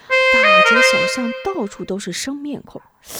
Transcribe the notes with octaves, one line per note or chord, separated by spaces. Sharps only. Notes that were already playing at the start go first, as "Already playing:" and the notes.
C5
D#5
A#4
C5